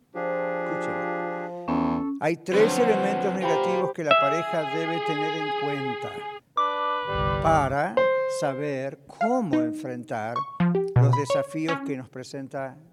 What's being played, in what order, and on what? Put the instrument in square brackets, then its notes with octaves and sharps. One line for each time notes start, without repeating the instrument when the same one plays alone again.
[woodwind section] F3 [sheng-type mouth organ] D4 G4 G#4
[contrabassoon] E2 [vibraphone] C#4 [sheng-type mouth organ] A4
[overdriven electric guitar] F2 F#3 [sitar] D3 C#4 B4 [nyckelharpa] C5
[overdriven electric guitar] F4 A#4 [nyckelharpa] G4 [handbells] C5 G5 B5
[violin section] G#4 [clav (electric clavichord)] E5
[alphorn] D4 [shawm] B4 [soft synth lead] D6
[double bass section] G1 C2 D3 [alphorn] G3
[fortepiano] C5
[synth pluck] F5
D#4
C#6
F3
G4
B2
B5
C#5
C#4